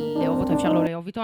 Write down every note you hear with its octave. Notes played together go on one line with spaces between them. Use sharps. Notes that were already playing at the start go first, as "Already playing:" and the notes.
Already playing: A#3 D4
D4
C4
C4
D4
D#4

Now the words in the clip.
לאהוב אותו, אפשר לא לאהוב איתו.